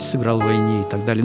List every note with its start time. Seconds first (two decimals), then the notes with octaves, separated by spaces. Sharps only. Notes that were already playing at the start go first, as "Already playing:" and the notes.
Already playing: G2 D3 F#3 A3
0.40 G#4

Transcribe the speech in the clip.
сыграл в войне и так далее.